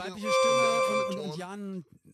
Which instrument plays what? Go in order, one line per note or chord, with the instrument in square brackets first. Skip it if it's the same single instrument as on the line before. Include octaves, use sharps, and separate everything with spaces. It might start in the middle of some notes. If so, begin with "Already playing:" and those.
[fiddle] C5 D6